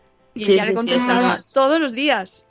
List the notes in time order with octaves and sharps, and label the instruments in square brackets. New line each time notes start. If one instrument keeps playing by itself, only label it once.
[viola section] B3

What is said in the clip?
Y Sí, ella le contestaba todos los días.